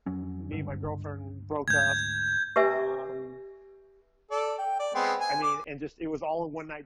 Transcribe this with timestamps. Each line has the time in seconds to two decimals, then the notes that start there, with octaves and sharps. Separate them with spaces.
0.06 F2 F#3 C#4
0.51 C#2 G2 D3
1.68 D2 G#2 G6 G#6
2.56 G4 B4 E5 G#5
4.31 A4 D5
4.58 G5
4.79 D5
4.95 G#3 B3 C4
5.20 G#5
5.43 D6